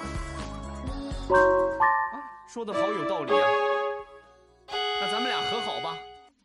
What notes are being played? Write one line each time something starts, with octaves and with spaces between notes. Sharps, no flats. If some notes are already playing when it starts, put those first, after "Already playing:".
F#4 C#5 A#5 C6 C#6 G6
A5 C6 D6 A6 A#6
E4 D5
G#4 C#5 G#5
G#4 F#5